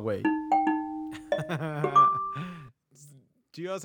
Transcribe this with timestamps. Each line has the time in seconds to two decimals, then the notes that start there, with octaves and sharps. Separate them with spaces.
0.25 D#4
0.52 G5
0.67 D#4
1.32 D#5
1.84 G4
1.96 D6